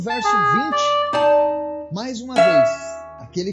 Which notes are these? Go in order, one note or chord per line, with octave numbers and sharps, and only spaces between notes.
A5
G#4
D5
D#4 D5 A5
C#4 E5